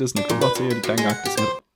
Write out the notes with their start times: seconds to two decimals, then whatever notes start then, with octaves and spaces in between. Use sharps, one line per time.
0.16 D4
0.30 A#2
0.41 B4
0.55 F2
0.70 B4
0.84 F#2
0.98 G#3
1.10 F#5
1.25 G4
1.37 C5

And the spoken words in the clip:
ist, eine Knoblauchzehe, die klein gehackt ist, mit,